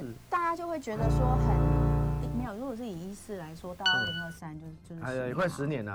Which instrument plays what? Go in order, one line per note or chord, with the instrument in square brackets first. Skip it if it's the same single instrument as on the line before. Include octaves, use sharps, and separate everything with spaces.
[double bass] A#1 D3
[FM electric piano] F#6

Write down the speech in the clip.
大家就会觉得说很没有。如果是以一四来说，到二零二三就是就是哎呀，也快十年了。